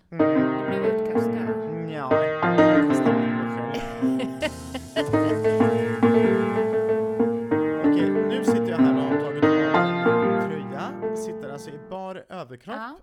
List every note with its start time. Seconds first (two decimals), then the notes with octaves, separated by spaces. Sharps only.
0.19 D#3 D#4
0.35 C3 C4
0.68 G3
0.84 A3
1.15 A#2 A#3
1.47 A3
2.11 D#3 D#4
2.43 F3 F4
2.58 D#3 D#4
2.74 D3 D4
2.90 C3 C4
3.06 A#2 A#3
4.01 C3 C4
4.97 D3 D4
5.13 D#3 D#4
5.28 A3
5.44 A3
5.60 A#2 A#3
6.03 A#2 A#3
6.14 A3
6.24 G3
6.56 A3
6.73 A3
6.89 A3
7.19 A#2 A#3
7.51 D#3 D#4
7.84 D3 D4
8.00 G3
8.15 A3
8.47 A#2 A#3
8.78 C3 C4
9.11 D3 D4
9.42 D#3 D#4
9.74 F3 F4
10.06 A#2 A#3
10.22 G3
11.02 A3